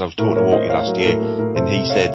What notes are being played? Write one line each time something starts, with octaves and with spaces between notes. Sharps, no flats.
A2 A#4
A#3 A#4 C#5
A2 C5 D#5
A#3 C#5 F5
F#3 A#4
A4
A2 A#4
A#3 A4
A2 A#4
C3 A4 C5
C3
C#5 F5